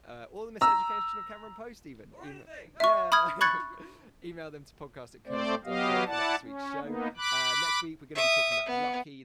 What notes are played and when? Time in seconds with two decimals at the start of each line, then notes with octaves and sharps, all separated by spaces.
0.61 A#5 E6
2.80 E5 C#6
3.12 B5 D#6 F6 G#6
3.41 B5 C#6 F#6 G#6 A6 C#7
5.27 A3 C4 C5 D5
5.65 F#3 B3 G4 D#5 F5
6.06 E4 D5 F#5 A5
6.42 C#4
6.83 A#3 B3 D#4
7.17 B5 D6 F#6
8.15 E5 D#6
8.66 B3